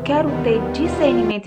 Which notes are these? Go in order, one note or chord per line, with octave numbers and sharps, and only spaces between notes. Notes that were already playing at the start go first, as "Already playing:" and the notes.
Already playing: E2 C3
D#2 D#3 G3 B3
E2 B2 G3 F4